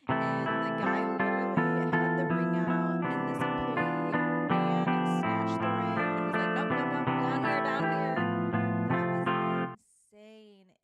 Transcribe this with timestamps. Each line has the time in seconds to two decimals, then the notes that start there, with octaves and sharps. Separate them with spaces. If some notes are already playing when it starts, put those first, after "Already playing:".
0.09 C3 E3 A3 E4
0.46 C3 E3 A3 E4
0.83 G3 C4 F4 A4
1.19 G3 C4 F4 A4
1.57 E3 B3 F4 A4
1.93 E3 B3 F4 A4
2.30 F3 B3 E4
2.67 F3 B3 E4
3.02 C3 E3 B3 D4
3.39 C3 E3 B3 D4
3.77 E3 B3 D4 F4
4.13 E3 B3 D4 F4
4.50 D3 F3 B3 D4 G4
4.86 D3 F3 B3 D4 G4
5.23 A2 F3 C4 E4
5.60 A2 F3 C4 E4
5.97 F3 A3 D4
6.33 F3 A3 D4
6.70 C3 E3 B3 D4
7.07 C3 E3 B3 D4
7.43 E3 A3 E4 G4
7.79 E3 A3 E4 G4
8.16 A2 F3 B3 F4
8.53 A2 F3 B3 F4
8.90 C3 F3 A3 C4 F4
9.26 C3 F3 A3 C4 F4